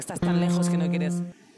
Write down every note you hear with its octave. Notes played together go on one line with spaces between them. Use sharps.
F3